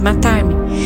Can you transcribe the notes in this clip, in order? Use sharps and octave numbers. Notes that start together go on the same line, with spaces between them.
D#2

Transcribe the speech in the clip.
matar-me.